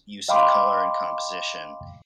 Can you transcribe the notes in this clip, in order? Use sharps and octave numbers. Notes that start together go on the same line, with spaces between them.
D#5 F5 G5 B5 C6 D6